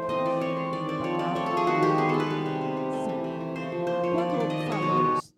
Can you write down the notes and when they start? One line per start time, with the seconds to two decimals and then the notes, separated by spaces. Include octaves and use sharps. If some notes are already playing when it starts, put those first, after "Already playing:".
Already playing: E3 A3 C5
0.09 C4 D#5
0.26 E3 D5
0.40 C4 C#5
0.57 G#3
0.73 D#3 D5
0.89 C4 D5
1.04 F3 C#5
1.19 C4 D5
1.35 A3 C#5
1.46 F3 A4
1.57 G#4
1.67 D#3 F#4
1.82 G#3 G4
1.98 B3 G#4
2.09 G#3 A4
2.20 B4
2.30 G3
2.46 C3
2.61 C3
2.77 G3
2.93 A3
3.09 E3
3.24 C3
3.41 E3
3.56 C#3 C5
3.72 F3
3.87 A#3 C5
4.03 F3 C#5
4.18 C4 D5
4.30 D#3 D5
4.40 D5
4.49 D#3 D#5
4.60 D#5
4.66 G#3
4.72 C#5
4.82 B2
4.97 G3